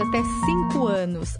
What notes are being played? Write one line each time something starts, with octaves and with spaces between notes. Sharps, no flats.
A#3 C#6
A#3
F3 A#5
A#3